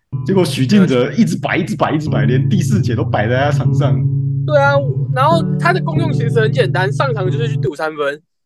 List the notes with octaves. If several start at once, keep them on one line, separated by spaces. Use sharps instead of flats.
B2 D3
A2 C#3
G2 B2
D3
C#3
B2
A2 C#3
B2 D3
D3 F#3
B2 D3
B2 D3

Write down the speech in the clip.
结果许晋哲一直摆，一直摆，一直摆，连第四节都摆在他场上。对啊，然后他的功用其实很简单，上场就是去赌三分。